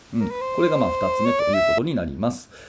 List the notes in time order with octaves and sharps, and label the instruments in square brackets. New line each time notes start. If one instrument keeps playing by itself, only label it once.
[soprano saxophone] A#4
B4
C5
C#5
D5
E5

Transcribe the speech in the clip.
うん、これがまあ2つ目ということになります、